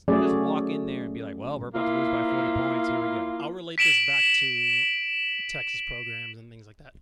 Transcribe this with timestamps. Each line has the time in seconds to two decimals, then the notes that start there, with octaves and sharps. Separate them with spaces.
0.08 F#3 A3 C#4 G#4 D5
1.75 A#3 E4 F4
3.78 B6 D7 E7 F#7